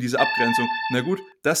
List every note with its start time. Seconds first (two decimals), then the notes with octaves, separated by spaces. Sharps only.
0.18 A5